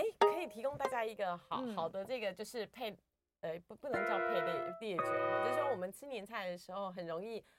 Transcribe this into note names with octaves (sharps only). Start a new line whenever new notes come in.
G#4 D#5 A#5
C5
F4 A#4 B4 E5 F5
A2 F#4 B4 C#5 D#5 D#6